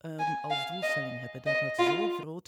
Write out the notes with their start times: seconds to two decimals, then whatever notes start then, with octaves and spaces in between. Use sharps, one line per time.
0.19 G#5
0.50 F5
0.82 D#5
1.46 D#5
1.79 F4